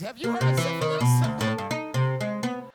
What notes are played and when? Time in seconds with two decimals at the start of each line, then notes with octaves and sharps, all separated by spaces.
0.24 A#3
0.41 C3
0.57 E3
0.82 D#3
1.01 B2
1.24 D2
1.41 A2
1.58 G2
1.71 D#4
1.94 C3
2.21 G#3
2.43 B3